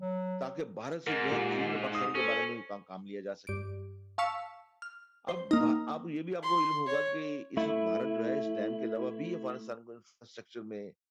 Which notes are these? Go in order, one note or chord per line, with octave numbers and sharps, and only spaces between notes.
F#3
G#2 A#4
A#2 G4
D#6
C#4 A4 C5
G2 D7
F5 A5 C#6 E6 B6 C#7
F6
C5
A#3 D#4
C6
C#5
A3 E4